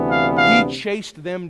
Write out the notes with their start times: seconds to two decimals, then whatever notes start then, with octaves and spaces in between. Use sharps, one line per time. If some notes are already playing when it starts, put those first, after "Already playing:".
Already playing: D2 C3 E3 B3 D4
0.08 F5
0.38 F5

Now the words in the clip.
He chased them